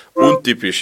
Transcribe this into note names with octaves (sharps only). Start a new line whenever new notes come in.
E4 C5 C6